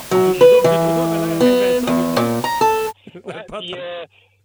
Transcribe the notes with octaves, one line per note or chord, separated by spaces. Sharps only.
F#3
B4
E3
B3
E2
A#2
A#5
A4